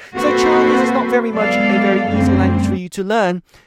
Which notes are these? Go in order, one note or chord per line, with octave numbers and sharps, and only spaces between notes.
A#3 C4 F#4 A4 B4 C5
F#3 G#3 B3 A4 D5 F5
F#2 D3 G3 A3 C4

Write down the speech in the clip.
So Chinese is not very much a very easy language for you to learn